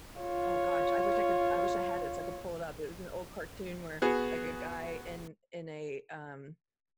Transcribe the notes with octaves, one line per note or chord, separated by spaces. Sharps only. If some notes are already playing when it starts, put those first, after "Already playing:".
F4 C#5
B3 F#4 G#4